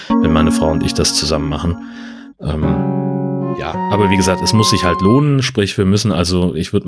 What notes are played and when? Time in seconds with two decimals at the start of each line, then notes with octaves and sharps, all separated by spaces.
0.10 A#3 C#4
2.62 C#3 F#3 G3
3.43 F4
3.74 F#3 A#5
4.55 C6